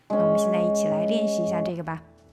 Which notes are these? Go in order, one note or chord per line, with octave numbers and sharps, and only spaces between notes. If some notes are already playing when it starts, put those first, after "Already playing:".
G#3 C#4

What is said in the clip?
那我们现在一起来练习一下这个吧。